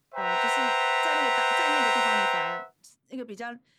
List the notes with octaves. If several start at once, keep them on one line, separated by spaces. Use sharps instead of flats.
B4 C5 E5 F#5 G5 A#5